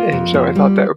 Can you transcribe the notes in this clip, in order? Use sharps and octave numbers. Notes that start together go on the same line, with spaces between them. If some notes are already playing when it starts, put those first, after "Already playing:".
Already playing: A#3 F4
F2
A#3
G3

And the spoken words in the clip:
and so I thought that would